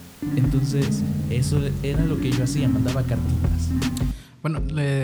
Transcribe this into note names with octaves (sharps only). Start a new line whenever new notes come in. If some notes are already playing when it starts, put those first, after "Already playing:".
F1 F2 D3 D4
C#4
C4
C#4
A3
F1 F2 D3 G#3
G#1 F#2 C#3
G#1 F#2 C#3 C#4
D4
C#4
E1 E2 B2 C4
E1 E2 B2
C4
F1 F2 C3 B3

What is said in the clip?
Entonces, eso era lo que yo hacía, mandaba cartitas. Bueno,